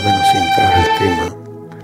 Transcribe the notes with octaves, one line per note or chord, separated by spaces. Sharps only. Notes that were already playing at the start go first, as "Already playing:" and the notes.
Already playing: G5
A4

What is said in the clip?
menos, entrar el tema,